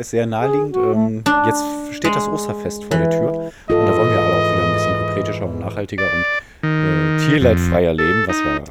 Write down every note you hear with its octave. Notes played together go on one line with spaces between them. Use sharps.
G#4
F#4
A3
D4
G#3
E3
G#2 E3 F4 A4 D#5
D5
D#3
F2
A4
D#4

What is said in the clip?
ist sehr naheliegend. Ähm, jetzt steht das Osterfest vor der Tür und da wollen wir alle auch wieder ein bisschen repretischer und nachhaltiger und äh, tierleidfreier leben, was ja